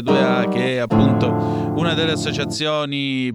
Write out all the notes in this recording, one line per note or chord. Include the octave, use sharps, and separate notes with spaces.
F#3 G3 D#4 F#4 A#4
F2 A2 D3 F3 F#3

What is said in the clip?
2A, che è appunto una delle associazioni